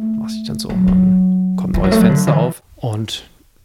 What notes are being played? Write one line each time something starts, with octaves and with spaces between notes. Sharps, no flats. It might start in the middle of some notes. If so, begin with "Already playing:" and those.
Already playing: A3
F#3
F#3
E3
F#3
A3
F#3
D3
E3